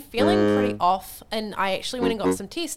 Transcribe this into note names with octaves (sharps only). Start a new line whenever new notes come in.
G#2
F#2
F#2